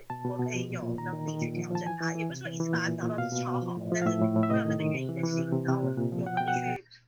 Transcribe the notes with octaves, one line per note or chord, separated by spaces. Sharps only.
B2 A5
B2
B2
F3
A#2
A#2
D#3 A#5
D#3
D#3
A#2
F3
F3 A5
E3 G#5
E3
E3
C3
E3
E3
A#2
A#2
A#2
B2 F5
B2
B2
F3
A2
F3
F5
A2 E5
A2
A2
E5
C3 D#5
D#3
D#3
C3
E3
E3
C3
C3
C3
A#2
A#2
F3
B2 F#5
B2 G5
F#5
B2